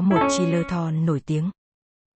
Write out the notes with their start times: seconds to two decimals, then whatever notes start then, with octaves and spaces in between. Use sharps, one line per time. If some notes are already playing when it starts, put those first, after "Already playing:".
0.11 E4
0.16 A4
0.21 C#4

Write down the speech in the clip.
một chilerton nổi tiếng.